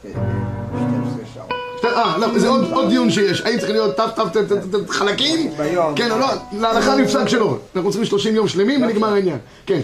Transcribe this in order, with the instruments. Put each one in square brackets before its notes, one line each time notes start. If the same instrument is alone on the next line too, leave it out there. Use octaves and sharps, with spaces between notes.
[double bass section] G1 G2 A#2 G3
A#2 D3 B3 C#4
[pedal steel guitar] B4
B4
C#6
A#3
E4
F#6
C#5
[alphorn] D3
[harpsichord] F#3
B3
[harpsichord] G#3 C#4 [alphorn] C4
[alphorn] G3